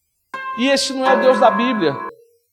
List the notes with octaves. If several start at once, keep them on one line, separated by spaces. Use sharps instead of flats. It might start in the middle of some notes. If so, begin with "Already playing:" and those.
C5
F#3 G#3 E4